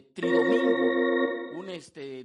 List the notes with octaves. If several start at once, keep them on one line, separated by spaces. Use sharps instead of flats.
C4 F4 A#4 C#5 A#6